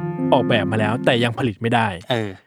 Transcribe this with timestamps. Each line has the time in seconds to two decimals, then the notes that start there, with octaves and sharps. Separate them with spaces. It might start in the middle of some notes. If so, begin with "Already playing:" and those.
Already playing: D#3 F3 F4
0.18 C4
0.48 G3